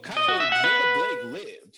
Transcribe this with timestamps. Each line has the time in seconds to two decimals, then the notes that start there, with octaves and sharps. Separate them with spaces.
0.17 D#5
0.28 F#4
0.40 E5
0.52 F#5
0.64 B4